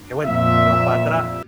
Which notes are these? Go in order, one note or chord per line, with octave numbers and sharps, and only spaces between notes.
F2 A#2 E5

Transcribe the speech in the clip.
Que bueno, Cleopatra